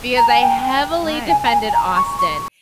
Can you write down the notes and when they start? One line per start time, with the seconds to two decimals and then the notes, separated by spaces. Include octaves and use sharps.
0.17 A#5
0.29 G#5
0.42 G5
1.29 G#5
1.46 A#5
1.51 G#5
1.69 G#5
1.74 A#5
1.96 C#6
2.19 C#6